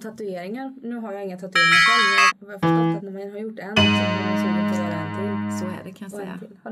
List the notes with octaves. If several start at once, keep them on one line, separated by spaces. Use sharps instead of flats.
E6 G#6 A#6 D7 G7
E6 F6 G#6 B6 C#7 D#7
C#6
G#6
C#6 D#6 G#6 B6 C7 E7
E3
G#2 D#7 F#7